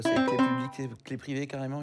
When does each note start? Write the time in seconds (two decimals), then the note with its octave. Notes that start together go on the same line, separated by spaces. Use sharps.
0.05 E4
0.16 C4
0.27 B4
0.39 C4